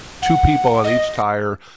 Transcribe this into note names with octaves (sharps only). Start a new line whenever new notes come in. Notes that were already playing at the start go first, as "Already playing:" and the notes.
F#5
D#5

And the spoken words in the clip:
two people on each tire,